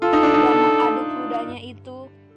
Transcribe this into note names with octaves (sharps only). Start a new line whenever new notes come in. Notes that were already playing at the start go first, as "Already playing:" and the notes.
F4 A4
D#4
D4
D#4